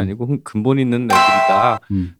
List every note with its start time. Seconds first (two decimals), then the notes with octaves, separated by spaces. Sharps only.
1.10 G5
1.13 C6
1.15 E5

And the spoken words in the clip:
아니고 흥- 근본 있는 애들이다라고 음.